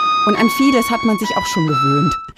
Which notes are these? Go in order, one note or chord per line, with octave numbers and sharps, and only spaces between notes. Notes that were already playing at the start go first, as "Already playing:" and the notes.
Already playing: D#6
C#6
B5
E6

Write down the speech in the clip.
Und an vieles hat man sich auch schon gewöhnt.